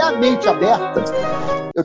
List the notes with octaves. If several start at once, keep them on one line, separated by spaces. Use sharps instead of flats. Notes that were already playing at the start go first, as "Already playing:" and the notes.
Already playing: A#2 F#3 C#4
A#4
C5
A#4
D#3 F#3 C4 D#4 G#4
F#4
F#4
A#4
C3 D#3 F#3 C5
D#5
C#5
C#5